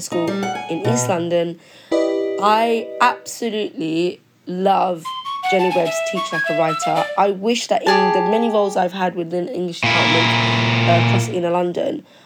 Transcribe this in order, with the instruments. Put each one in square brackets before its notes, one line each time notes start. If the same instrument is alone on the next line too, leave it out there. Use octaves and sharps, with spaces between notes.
[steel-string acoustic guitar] D#4
G3
F#5
G#5
B2
[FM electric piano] E4 G4 B4 D5 D#5
[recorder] C6
C#6
F#5
A5
G#5
E5
C#6
G#6
E5
E6
F5
D5
[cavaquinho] G4 G#4 A5
[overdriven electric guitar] A#2 E4